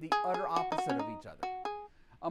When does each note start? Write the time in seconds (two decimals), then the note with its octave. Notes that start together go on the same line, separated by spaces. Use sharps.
0.12 G#4
0.34 G#4
0.56 F#4
0.72 D#4
0.78 F#4
0.89 C#4
0.99 D#4
1.43 F#4
1.65 G#4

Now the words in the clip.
the utter opposite of each other. A